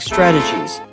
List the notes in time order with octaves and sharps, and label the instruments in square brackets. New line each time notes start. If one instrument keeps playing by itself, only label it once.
[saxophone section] C#3 G#3 A3 [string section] C4 F4 A#5 [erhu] A4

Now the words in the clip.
strategies